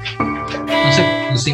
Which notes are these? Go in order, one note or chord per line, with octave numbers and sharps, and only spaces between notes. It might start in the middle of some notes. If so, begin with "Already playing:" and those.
D2 D6 C#7
D4 E4 E5